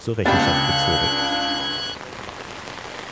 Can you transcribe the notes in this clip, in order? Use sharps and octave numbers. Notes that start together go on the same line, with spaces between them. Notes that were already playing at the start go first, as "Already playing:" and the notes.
C#2 B3 C#4 D4 G4 F#6 G#6 A6